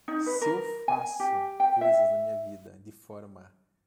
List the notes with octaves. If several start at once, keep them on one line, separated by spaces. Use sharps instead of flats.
D#4
B4
A#4
G#5
G4
G5
E5